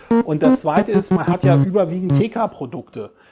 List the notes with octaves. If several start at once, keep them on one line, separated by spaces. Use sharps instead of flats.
A#3
C4
G#3
F#3
F#3
F3
C#3
C#3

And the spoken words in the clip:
Und das Zweite ist, man hat ja überwiegend TK-Produkte